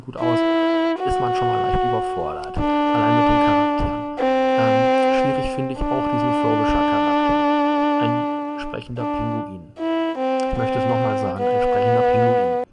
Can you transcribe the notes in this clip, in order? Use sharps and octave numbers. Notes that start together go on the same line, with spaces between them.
E4
F#4
D4
C4
D4
D4
E4
C4
C4
B3